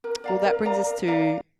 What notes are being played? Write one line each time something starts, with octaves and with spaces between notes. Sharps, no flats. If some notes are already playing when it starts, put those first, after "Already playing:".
A#4
D5 F5 A#5
A#4
D5 F5 A#5
A#4
D5 F5 A#5